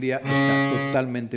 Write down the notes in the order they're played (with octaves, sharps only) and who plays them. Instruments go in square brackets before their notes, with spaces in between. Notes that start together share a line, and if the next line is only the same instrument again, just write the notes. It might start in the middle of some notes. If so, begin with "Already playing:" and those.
[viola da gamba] C#3 C#4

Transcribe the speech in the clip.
día está totalmente